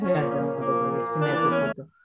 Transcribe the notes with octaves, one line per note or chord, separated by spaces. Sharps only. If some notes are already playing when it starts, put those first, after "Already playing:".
F3 C#4
A#2 A#3
A#3 C#4
A#2 C#4
F3 A#3
A#2
A#3
A#2
E3 D4
E2 A#3
A3 C#4